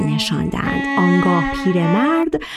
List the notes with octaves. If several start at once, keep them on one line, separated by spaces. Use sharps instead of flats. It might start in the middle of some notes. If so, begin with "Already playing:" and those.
Already playing: A3
C#4
D4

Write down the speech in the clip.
نشاندند. آنگاه پیرمرد